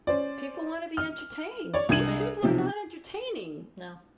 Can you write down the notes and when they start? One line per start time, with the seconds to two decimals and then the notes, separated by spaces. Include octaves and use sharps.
0.07 C#4 C5 D5
0.97 F6
1.74 C#5 D5
1.89 C2 D4 G#6 D#7 F#7
2.42 B1 C3 F3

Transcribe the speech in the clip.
"People want to be entertained. These Right. people are not entertaining, no